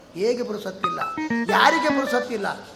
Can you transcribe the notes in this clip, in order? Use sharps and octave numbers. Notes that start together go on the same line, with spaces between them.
D#6
E6
D#4
A#3
A4
B5
C#4
D5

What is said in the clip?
ಹೇಗೆ ಪುರುಸೊತ್ತಿಲ್ಲ? ಯಾರಿಗೆ ಪುರುಸೊತ್ತಿಲ್ಲ?